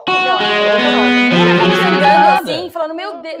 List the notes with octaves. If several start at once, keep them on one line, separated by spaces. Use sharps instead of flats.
F#4
G#3
B3
F3
F#3
G#5